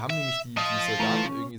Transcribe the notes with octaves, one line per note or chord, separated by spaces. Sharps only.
E5
F3 F4 D#5
E3 A3 A#5
C#4